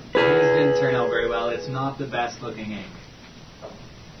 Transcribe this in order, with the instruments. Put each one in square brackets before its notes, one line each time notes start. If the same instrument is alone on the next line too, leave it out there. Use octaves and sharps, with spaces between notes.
[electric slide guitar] G#4 B4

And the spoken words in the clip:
his didn't turn out very well. It's not the best looking ink.